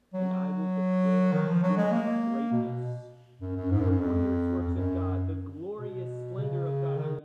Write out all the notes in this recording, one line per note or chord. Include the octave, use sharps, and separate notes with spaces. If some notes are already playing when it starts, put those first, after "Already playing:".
F#3
D#3
F3
F#3
G#3
A#3
B2
F#2
F#2
G#2
F#2
F#2
F2
F2
F#2
B2
C#3
D#3